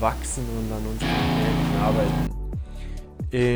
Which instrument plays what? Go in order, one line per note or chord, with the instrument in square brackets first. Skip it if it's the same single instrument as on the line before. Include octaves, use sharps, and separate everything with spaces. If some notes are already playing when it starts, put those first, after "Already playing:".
[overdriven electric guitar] E2 C#3